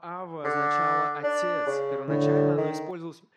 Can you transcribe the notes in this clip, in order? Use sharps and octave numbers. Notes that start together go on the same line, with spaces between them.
D3
D4
C#3
A2 D3
D#3